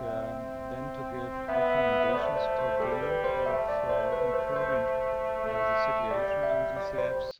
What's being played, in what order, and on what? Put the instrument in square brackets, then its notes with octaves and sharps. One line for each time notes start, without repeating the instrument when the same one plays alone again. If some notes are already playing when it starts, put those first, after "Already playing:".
Already playing: [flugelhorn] C4 [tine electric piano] E5
[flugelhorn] B3 [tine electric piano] E5
[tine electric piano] E5
E5
C5
[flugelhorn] A3 [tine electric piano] D5
[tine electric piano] C5
C5
[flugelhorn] G3 [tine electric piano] A4
[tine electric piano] B4
C5
[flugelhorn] A3 [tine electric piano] E5
[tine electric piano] D5
C5
B4
C5
C5
[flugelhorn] A3
[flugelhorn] G3 [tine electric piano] D5
[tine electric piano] E5
D5
C5